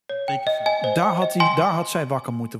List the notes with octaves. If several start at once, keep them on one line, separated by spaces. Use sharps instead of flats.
C#5
G5
D#5
D#5 G#5
C5
G5
D#5
G5 G#5 C6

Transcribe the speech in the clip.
Tekenfilm. Daar had, hij, daar had zij wakker moeten